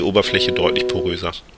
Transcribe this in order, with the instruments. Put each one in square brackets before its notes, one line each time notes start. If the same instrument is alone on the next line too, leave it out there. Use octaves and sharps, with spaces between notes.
[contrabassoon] B2